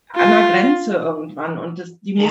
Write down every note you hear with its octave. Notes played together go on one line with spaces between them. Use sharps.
F4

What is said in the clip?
an der Grenze irgendwann und das, die ja.